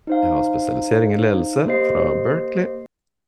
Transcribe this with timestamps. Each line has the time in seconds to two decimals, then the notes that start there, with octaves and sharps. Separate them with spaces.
0.07 D#4 C5 F5
1.67 A#3 G4 C5 D#5 C7